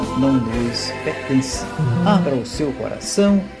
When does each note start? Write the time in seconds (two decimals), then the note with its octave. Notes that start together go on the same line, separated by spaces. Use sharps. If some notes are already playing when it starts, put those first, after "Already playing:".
1.78 D#3
1.84 B2
1.90 A#2
1.96 F3